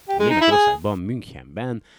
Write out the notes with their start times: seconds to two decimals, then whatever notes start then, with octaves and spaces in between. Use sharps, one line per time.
0.09 G4
0.19 G#3
0.30 D#4
0.41 E4
0.52 G#4